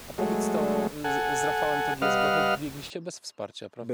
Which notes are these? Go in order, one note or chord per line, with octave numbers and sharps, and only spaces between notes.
F#3 G#3 A3
A4 F#5 G#5
G3 B4 D#5 F5 F#5 F6